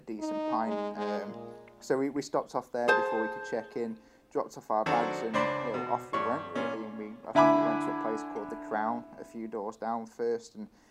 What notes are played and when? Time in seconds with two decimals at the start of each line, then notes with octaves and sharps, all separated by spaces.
0.19 D#4
0.67 G#3
0.97 G#3
1.26 A#2
2.88 G#4 C5 A5
4.86 D#3 F#3 C4 D4 F#4 A4
5.34 C#2 D4 C5 D5 B5
5.74 B2
6.13 G2 C#5 C#6
6.55 A#2 C#4
7.35 D3 E4 G#5 B5 D6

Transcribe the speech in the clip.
decent pint. Um, so we, we stopped off there before we could check in, dropped off our bags, and you know off we went really. And we I think we went to a place called the Crown, a few doors down first, and